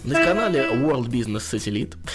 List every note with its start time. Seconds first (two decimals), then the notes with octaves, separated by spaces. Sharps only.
0.13 E4
0.36 E4
0.57 E4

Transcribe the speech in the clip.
На канале World Business Satellite